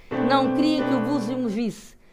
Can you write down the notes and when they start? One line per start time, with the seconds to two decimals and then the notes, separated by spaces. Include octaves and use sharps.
0.11 B2 A3 C4 D4 G4 B4
0.44 C4
0.78 B2 A3 D4 G4 B4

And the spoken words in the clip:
Não queria que o búzio me visse,